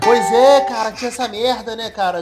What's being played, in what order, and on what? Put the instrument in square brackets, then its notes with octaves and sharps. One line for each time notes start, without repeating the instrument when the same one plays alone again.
[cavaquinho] G4 A4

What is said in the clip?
Pois é, cara, tinha essa merda, né, cara?